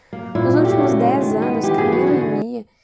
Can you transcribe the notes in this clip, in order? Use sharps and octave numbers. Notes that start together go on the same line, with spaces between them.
A#3
A#2 E4
A3 F#4
G4
C#3 F#4
G#3
D#3
B3
E3 G4
G#4
B3
F#4
D3 G#4